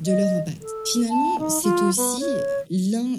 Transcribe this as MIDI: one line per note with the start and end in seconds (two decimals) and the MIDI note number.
0.06 0.40 75
0.61 1.02 69
1.09 1.36 81
1.39 1.58 63
1.63 1.90 65
1.97 2.17 59
2.19 2.60 73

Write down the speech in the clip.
de leur impact. Finalement, c'est aussi l'un